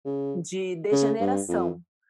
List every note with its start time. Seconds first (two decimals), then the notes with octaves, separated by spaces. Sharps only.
0.05 C#3
0.91 C#3
1.20 G2
1.49 F2